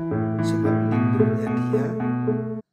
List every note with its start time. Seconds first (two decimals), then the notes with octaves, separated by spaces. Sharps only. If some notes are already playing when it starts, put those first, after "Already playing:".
Already playing: E3
0.11 A2
0.38 E3
0.65 A2
0.92 B2
1.19 A3
1.46 B2
1.73 A3
2.00 B2
2.27 A3